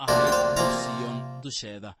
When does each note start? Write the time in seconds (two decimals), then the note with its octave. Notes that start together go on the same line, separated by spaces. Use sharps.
0.08 D2 C3 F3 A#3 D4 A#4 D5
0.27 G5
0.32 C5 F5
0.57 C3 F3 A#3 F5 A#5